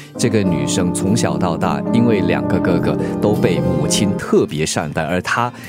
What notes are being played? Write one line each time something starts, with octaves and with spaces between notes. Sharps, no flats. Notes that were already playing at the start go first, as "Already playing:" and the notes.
G#2 C4
F3 G#3 D4
G#2
F3 G#3
G#2
F3 G#3
G#2 D4
F3 G#3
C2 D4
D#4
C3 F3 G#3
G4
C2 A#4
C3 F3 G#3
C2 C5
C3 F3 G#3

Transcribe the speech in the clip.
这个女生从小到大，因为两个哥哥都被母亲特别善待，而她